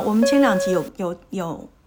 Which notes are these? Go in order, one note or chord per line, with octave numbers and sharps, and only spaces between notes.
C#5